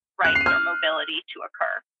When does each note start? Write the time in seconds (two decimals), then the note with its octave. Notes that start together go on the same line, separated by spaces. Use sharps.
0.25 F#6
0.30 F7
0.35 C7
0.41 D#7
0.46 F6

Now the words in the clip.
rights or mobility to occur.